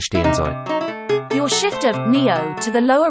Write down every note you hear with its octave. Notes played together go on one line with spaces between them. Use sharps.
E4
C3 D#4
C3
F#3 D#4
E4
A3
C3 G#4
C3 A4
F#3 A4
A3 C5
C3
C3
F#3
A3